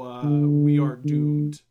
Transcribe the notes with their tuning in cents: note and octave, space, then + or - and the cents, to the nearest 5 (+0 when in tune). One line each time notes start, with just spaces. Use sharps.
D3 -5
D3 +20